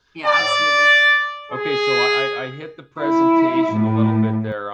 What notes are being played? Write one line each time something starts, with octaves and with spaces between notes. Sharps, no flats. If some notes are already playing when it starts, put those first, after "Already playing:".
D5
G#4
E4
A2